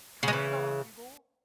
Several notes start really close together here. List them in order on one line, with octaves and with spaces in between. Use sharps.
C#3 G#3 E3